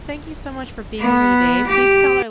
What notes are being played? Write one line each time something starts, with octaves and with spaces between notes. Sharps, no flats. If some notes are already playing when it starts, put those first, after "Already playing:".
B3
G4